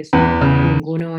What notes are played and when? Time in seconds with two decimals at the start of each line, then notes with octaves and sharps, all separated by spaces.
0.13 E2 B4
0.41 C#3